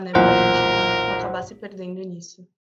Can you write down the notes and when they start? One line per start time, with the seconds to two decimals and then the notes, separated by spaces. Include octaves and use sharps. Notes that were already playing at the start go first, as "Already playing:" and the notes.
0.15 B1 E2 A#2 A#4 C5 F#5